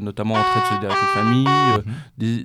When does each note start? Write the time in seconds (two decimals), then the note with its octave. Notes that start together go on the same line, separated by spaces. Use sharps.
0.34 F#4
0.89 G4
1.46 F#4